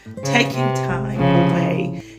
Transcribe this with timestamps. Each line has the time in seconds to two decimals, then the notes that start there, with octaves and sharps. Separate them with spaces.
0.23 C#3
0.54 C3
1.16 C#3 F3